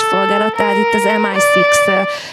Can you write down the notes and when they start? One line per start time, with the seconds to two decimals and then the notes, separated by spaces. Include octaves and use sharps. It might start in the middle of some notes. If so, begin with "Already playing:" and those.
Already playing: A4
0.56 A#4
1.34 D5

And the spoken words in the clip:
szolgálat, tehát itt az MI6